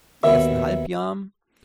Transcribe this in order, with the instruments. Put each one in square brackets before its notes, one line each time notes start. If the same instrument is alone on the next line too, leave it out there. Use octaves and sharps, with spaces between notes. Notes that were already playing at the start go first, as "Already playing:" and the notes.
[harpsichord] D#2 D#3 F#3 B3 [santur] E5